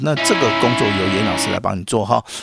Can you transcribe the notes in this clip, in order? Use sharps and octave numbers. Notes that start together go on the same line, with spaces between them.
C#4 D#4 E4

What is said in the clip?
那这个工作由严老师来帮你做哈。